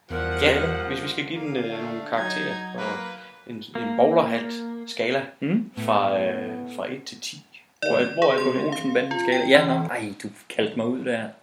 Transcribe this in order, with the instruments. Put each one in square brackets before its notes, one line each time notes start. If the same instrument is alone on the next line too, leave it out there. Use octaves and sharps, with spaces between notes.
[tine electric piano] E2 [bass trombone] F3 [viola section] G3 F#5 [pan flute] A#4
[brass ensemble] D3 [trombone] A#3 [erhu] F5
[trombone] A3
[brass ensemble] F#3 [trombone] D#4 [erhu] G#6
[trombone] A#3 [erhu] B4
[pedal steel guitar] A#3
[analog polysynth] A2 A3 [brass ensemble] B3
[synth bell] D5
G#4
C6
F5
F4
G5
E3